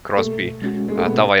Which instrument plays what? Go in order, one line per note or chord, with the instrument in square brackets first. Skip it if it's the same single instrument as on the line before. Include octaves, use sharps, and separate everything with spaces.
[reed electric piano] B2 [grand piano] A3
[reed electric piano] G#3 C#4 F#4
[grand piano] G#3
A3
[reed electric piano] B2 [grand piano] B3